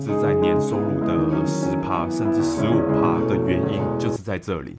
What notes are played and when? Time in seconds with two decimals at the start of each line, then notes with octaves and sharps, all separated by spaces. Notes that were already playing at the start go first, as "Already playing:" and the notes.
Already playing: C#3
0.08 G#3 D#4 G#4
0.24 C#3
0.39 G#3 D#4 G#4
0.54 C#3
0.70 G#3 B3 E4 G#4
0.86 C#3
1.01 G#3 B3 E4 G#4
1.17 D#3
1.32 F#3 C#4
1.48 D#3
1.63 F#3 C#4
1.79 E3
1.95 B3 E4
2.10 E3
2.24 B3 E4
2.40 E2
2.56 C#3 G#3 C#4 E4
2.72 E2
2.87 C#3 G#3 C#4 E4
3.03 B2
3.18 A3 C#4
3.33 B2
3.48 A3 C#4
3.63 E2
3.79 B2 G#3